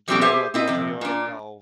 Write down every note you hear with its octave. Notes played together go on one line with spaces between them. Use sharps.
F3 G3 A3 C4 F#4 G4
G4 G#4 C5 E5
C4 E4 D#5
F2 C3
A#2 D4